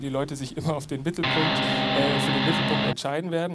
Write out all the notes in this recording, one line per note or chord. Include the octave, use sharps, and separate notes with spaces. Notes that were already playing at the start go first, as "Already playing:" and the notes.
C#2 C3